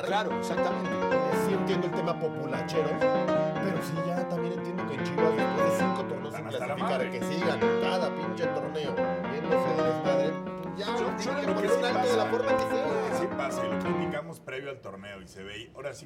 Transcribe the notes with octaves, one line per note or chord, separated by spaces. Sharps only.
F#3
F#3 A#3 A#4
F#3
C4 C5
F#3
C#4 C#5
F#3
A#4
D#3 C4 C5
F#2 A3 A4
D#3 F#3 F#4
D#3 F3 F4
D#3 A#3 A#4
D#3
D#3
F2
D#3 C#4 C#5
D#3
C4 C5
F#3
D#4 D#5
D#3
A2 C#4 C#5
F3 C#4 C#5
F3 C#4 C#5
F3 C4 C5
F3 A#3 A#4
F3
A2
F3
A2 A3 A4
F#3 C4 C5
A2 C#4 C#5
F#3 C4 C5
A2
A2
A2
F#3
F#3
F#3
F#3
A2
F#3 A#3 A#4
F#3
F#3
A2
D#3 C4 C5
F2
F#3 A#4
C4 C5
F2
F2 A#3 A#4
F#3
C4 C5
D#3
D#4 D#5
D#3
F#3 C#4 C#5
F#3
F#3
F#2
F#2 A#3 A#4
F#4
F#2 A3 A4
F#2 C#4 C#5
F#2 D#4 D#5
F#3 C#4 C#5
A2
A2
A2
C#5
A2 C4 C5
A2 C4 C5
A#4
F#3 A3 A4
A2 C4 C5
F#2 D#4 D#5
F#3 D#5
C#4 C#5
F#2
F3 F4
D#3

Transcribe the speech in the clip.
algo, claro, exactamente. Eh, Sí entiendo el tema populachero, pero sí ya también entiendo que en Chivas, después de cinco torneos sin clasificar, que sigan cada pinche torneo yéndose de desmadre, ya Yo- yo tienen que lo poner sí un alto de la forma que sea. Lo que sí pasa, y lo platicamos previo al torneo, y se ve, ahora sí